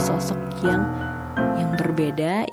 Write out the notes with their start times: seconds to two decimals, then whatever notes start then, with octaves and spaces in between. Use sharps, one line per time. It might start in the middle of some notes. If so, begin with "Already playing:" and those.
Already playing: D2 C#3 F#3 B3
0.64 E1 D#2 D#3 F#6
1.01 F#6
1.37 C2 A#2 F3 A3 C4 G6
1.73 A6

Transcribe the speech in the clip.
sosok yang yang berbeda,